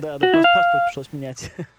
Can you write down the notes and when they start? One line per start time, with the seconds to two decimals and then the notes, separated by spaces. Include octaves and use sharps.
0.23 F#4
0.34 E4
0.44 F5